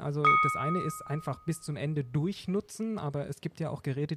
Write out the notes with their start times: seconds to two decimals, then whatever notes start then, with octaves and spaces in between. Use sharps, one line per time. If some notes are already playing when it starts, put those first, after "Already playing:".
0.25 D#6 C#7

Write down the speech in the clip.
Also das eine ist einfach bis zum Ende durchnutzen, aber es gibt ja auch Geräte,